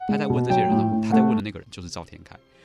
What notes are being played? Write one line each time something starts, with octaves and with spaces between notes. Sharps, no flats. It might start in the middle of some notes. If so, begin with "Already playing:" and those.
Already playing: F#5
G#3
B2
F#3 G5
A2
A2
A3 F#5